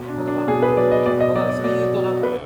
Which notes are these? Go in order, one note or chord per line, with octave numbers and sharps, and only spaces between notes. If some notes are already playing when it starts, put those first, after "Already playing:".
Already playing: B2
D4
F#3
D4
B2 G#4
B4
F#3 D5
D#5
B2 D5
D#5
F#3 D5
D5
B2 D5
F#3
B2 B4